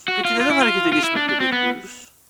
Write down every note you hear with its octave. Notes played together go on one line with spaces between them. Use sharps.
F#4
F4
F4
E4
F4
F4
E4
D4
D4
C4
B3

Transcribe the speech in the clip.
Peki neden harekete geçmekte bekliyoruz?